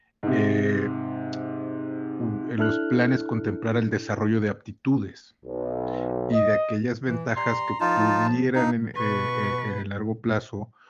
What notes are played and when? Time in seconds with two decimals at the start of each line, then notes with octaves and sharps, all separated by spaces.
0.23 G#2 C3
2.59 D4 E4 A4 F6 F#6
5.44 B1
6.33 D#5
7.06 E3
7.36 G3 A#5 C6
7.80 A2 F3 D#4 F4 A5
8.55 A#3 D4 D#4
8.96 B2 B4 C#6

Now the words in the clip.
eh, los planes contemplaran el desarrollo de aptitudes y de aquellas ventajas que pudieran en, eh, eh, en, el largo plazo